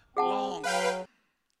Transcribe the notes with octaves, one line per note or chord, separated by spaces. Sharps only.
C4 G#4 F#5 A5
F#3 B4 F5 G5